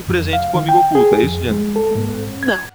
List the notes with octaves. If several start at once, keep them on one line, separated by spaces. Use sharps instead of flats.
F2
F5
D#3
G5
G#4
F2
G#3
A4
G#2
G#6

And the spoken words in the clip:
o presente pro amigo oculto. É isso, Diana? Não.